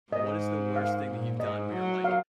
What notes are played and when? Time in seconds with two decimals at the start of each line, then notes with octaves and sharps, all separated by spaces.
0.13 G#2 D#5
0.76 F5
1.08 A#2
1.40 G#2 D#5
1.72 F#3
2.04 F5